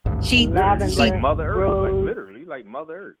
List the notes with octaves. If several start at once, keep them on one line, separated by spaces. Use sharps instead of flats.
G#1 D2 G2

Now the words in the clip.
she, Literally, lavender you like Mother Earth. Like literally, like Mother Earth.